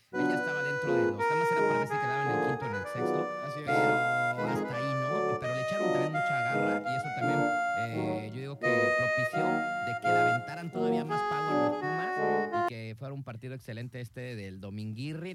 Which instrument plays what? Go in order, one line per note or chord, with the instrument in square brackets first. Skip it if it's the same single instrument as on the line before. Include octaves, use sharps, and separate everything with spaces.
[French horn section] B2 F#3 B3 D4 F4 [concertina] B4
[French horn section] F2 F3 A#3 F4 G#4
[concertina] A#4
[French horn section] F#2 D#3 G#3
[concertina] G#4
[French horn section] D#2 D3 F3 A#3 D4
[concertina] A#4
B4
D5
[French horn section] D#3 F#3 B3 F4 G#4
[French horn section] D2 D3 G#3 D#4 [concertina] F5
[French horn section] F2 D#3 G#3 [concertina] B4
[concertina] A#4
G#4
B4
D5
[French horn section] D2 D3 F#3
[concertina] D#5
[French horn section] F#3 B3 D4 F4
[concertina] F5
[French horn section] G#2 D#3 G#3 B3 D#4
[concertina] F5
F#5
[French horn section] D3 F3 A#3 D4 [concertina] F5
[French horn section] D#2 D#3 F#3
[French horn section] B2 A#3 F4 B4 [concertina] D#5
[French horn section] D#3 F#3 A#3 [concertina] F5
[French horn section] G#2 F3 G#3 [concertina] F5
[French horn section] A#2 F#3 A#3
[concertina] G#4
[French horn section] B2 F#3 D4
[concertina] G#4
F#4
[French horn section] D2 D3 G#3
[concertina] F4